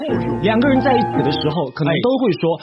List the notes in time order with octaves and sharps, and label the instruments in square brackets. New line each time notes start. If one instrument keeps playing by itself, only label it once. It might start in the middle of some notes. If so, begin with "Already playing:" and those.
[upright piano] A#2 F3
A#2 F3
G5
G#5
F2 D#3 G5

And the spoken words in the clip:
两个人在一起的时候，可能都会说，